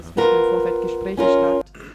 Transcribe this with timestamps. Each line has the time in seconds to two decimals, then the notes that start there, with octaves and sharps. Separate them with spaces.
0.17 B3 F4 A#4
1.17 C#4 F4 A#4